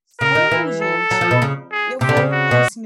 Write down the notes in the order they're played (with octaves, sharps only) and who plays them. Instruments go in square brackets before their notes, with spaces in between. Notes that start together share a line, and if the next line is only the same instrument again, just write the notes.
[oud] C#3 [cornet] A#4
[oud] D#3
E3
[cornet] A4
[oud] F#3
F3
B2
C#3
[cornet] G#4
[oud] C3 [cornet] G4
[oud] D3
C#3
[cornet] F#4
[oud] B2